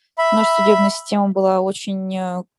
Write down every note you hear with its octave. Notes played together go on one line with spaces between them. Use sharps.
E5 B5